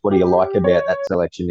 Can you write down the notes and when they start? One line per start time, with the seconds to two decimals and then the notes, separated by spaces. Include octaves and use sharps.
0.11 G4
0.64 C#5